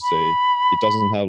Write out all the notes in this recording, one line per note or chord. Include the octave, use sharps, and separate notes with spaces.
B5